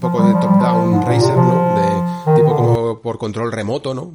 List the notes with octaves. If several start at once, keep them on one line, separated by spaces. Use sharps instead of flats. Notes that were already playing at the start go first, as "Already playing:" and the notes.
F3
G3
F3
G3
F3
G#2
A#2
C3
F3
D#3
D#3
D3
A#2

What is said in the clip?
poco de top-down racer, ¿no? De tipo como por control remoto, ¿no?